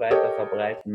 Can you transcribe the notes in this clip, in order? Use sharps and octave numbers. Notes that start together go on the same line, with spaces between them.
G4 A4 A#4 C#5 D#5 G5